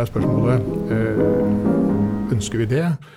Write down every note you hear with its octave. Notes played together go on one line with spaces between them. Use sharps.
D3 G3 C4 D#4
C3
E3 G#3
A2
E3 G#3 B3 D#4
G#2
E3 G3 A#3 C#4
G#2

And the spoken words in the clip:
er spørsmålet eh, ønsker vi det?